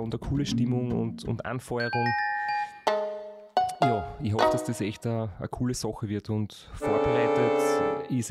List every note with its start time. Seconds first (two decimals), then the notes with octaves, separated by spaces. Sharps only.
0.02 C#2
0.22 C2 F3
0.35 F#3 G#3
0.48 A#2 C#3
0.90 F2 A#3
1.25 E3 C4
1.80 G6
1.93 G#5
2.06 A#6
2.18 A6
2.49 G#5
2.87 G#3 A4
3.57 F#5
3.82 G#4 F5
4.39 D#4 F#4 B4
6.82 C#3 C4 D4 A4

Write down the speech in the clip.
und eine coole Stimmung und, und Anfeuerung ja, ich hoffe, dass das echt eine, eine, coole Sache wird und vorbereitet ist